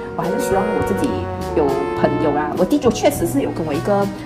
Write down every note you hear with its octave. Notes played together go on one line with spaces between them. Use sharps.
F#3 A#4 B4
F4 A4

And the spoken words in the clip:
我还是希望我自己有朋友啊。我弟就确实是有跟我一个